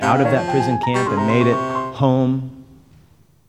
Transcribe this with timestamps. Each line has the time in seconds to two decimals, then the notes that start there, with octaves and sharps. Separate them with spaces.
0.02 C3 F5
0.09 G5
0.13 C#3 F5
0.25 D#3 C#5
0.36 F3
0.48 G5
0.59 G#5
0.71 G#5
0.83 A#5
0.94 G3 C#6
1.06 C#3 C6
1.17 C3 A#5
1.29 C6
1.41 C#6
1.52 C#6
1.69 C#6
1.75 C6